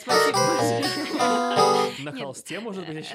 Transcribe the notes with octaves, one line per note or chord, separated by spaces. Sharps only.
D4 F#4 A4 A#4 D#5
G4 B4 C5
A#2
F#4 C#5
B3 F4
D3 G3 B3 G#4